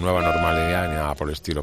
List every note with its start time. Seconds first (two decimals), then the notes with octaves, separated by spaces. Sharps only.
0.17 D#5 F5